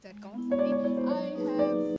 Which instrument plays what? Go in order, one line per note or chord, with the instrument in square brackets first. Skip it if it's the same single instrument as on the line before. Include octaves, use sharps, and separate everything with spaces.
[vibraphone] G#3
B3 E4
[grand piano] C#5
[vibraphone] G#3 [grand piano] D5
[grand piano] C#5
[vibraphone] B3 E4 [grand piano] C#5
[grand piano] C5
[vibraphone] F#3 [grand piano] C#5
[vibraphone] A#3 D#4 G#4 B4
[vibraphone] F#3 [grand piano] D5